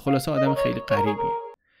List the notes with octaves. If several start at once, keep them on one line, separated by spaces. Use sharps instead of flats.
F5
D#5
A#4
C#5
C#5
A#4
G#4
A#4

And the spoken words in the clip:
خلاصه آدم خیلی غریبیه.